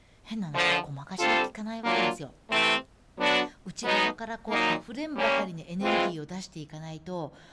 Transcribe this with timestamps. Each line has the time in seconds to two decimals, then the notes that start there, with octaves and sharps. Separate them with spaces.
0.52 F#2 D3 F3
1.17 D3 G3 C4 F4 A4
1.84 A#2 F#3 A#3 D4 F4
2.50 C3 E3 A3 C4
3.17 D3 F#3 B3 D4 F#4
3.82 B2 F#3 B3 D#4
4.49 A#2 F#3 A#3 D#4
5.15 G3 A#3 C#4
5.81 E3 G#3 C4 F4